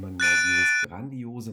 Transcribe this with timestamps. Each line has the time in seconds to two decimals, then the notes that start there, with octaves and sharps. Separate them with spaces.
0.20 F#6 A6 D7 D#7